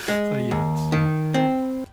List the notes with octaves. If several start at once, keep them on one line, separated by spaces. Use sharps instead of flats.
G#3
D#2
D#3
C4